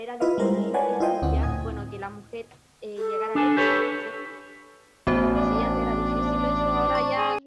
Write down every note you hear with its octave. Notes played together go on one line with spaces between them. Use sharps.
E4 F4 B4 D#5 F5
G3 G#3 A#4 C5
B4 C#5 D5 F#5 G#5 A5
E4 F4 C5 D#5 G5
D2 C4 F#5
A2 G#5 D#6 G#6
A4
D4 A4 G#5
G4 A4 B4 C#5
A1 B3 F#4 C5
D4
C#6
G#4